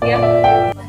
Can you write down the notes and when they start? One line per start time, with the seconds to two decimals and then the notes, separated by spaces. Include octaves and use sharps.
0.02 A#2 D5
0.16 D5
0.23 E5
0.44 G5